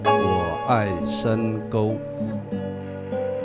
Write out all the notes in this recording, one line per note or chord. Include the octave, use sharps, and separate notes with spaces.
G#4 C#5 G#5 C#6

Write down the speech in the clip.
我爱深沟。